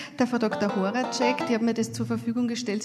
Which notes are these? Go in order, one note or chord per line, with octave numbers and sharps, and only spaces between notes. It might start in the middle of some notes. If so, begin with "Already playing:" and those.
D4 G5
A#3 C4 G#4 B4
A#3 C4 F4
G3 D4 A5
E4 A4 E5 G5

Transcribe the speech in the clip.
der Frau Dr. Horacek. Die hat mir das zur Verfügung gestellt.